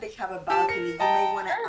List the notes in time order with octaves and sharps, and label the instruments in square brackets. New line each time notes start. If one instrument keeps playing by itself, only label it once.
[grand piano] G4 [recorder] A5
[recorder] A#4 [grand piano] C#7
[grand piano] D#5 A5 A#5 [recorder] G5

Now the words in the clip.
they have a balcony. You may want to sure.